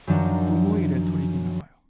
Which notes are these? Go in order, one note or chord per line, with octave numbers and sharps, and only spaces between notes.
F#2 D#3 F3 D4 A#4 F#5